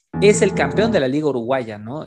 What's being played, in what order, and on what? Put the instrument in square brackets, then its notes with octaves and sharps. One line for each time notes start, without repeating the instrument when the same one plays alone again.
[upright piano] E2
A3
F1
B2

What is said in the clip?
es el campeón de la Liga Uruguaya, ¿no?